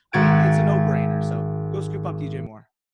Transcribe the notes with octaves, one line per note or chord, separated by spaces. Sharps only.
G#1 F#4 G#6 A6 D7